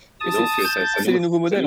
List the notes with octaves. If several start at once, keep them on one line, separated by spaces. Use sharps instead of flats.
A5 D#6
A5 G6